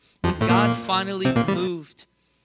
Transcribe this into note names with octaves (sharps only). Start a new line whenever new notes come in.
F2 F3
A2 A3
A#2 A#3
C3 C4
A#2 A#3
G3